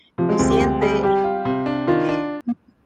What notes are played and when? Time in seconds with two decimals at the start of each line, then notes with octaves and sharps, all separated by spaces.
0.18 C3 F3
0.29 G#3
0.39 D2 C4
0.50 G4
0.60 D2
0.81 G3 G#4
1.03 G3 G4
1.24 F4
1.45 C3
1.66 D4
1.87 D#3 F4
2.09 D4